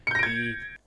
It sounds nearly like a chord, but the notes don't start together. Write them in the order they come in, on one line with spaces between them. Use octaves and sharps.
C#7 G6 A#6 D7 G#6